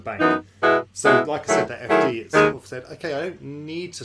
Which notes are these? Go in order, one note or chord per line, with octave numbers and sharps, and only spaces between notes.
F#2 E3 B3 D#4
B2 G#3 B3 E4
B2 G#3 B3 E4
D#3 F#3 A3 E4 G#4
D#3 F#3 A3 E4 G#4
D#2 D#3 G#3